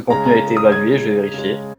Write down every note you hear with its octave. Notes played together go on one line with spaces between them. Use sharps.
C#3 G#3 A#5
A#5
D#6
C#3 G#3 G#6
C#3 G#3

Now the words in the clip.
contenu a été évalué, je vais vérifier,